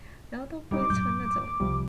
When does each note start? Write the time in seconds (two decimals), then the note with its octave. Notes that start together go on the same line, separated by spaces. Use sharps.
0.71 F#2 C#3 G3 B3 D#4 D6
0.90 F#2 A2 G6
1.60 C2 C3 F3 G3